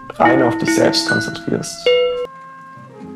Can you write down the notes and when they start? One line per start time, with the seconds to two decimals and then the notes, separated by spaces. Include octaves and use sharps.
0.25 E4
0.68 E4
1.09 F#6
1.86 B4